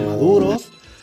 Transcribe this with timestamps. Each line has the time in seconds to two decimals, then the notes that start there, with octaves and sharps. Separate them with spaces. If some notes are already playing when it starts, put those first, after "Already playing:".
Already playing: G#2 D#3 G#3 D#4
0.37 D#3 G#3 C#4